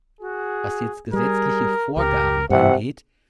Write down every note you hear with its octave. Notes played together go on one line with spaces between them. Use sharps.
F#4 G#4
G3 G#4 A#4
C#2 G4 A#4
G2 C3 E3 E5 F#5